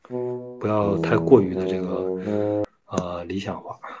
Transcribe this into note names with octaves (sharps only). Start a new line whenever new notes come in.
B2
E2
F#2
F#2
G#2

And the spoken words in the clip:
不要太过于的这个呃理想化。